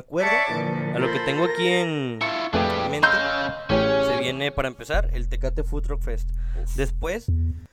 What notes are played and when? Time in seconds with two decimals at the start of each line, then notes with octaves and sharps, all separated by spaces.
0.20 C#5 D5 E5 F#5 A5 D6
0.53 A#2 D3 E3 F3
1.00 F4 A4 A#4 C5 B5
1.41 A#4 A#6
2.21 E4 F4 C#6
2.54 F2 A3 D4 G4 G#4 B4 G5 G#5
3.03 C#4 D#5 F5 C6 E6 G6
3.70 A1 A2 C#4 G4 G#4 C#5 G5
4.94 E1
7.28 E2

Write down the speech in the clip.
acuerdo, a lo que tengo aquí en, en mente, se viene para empezar el Tecate Food Rock Fest. Uf. Después,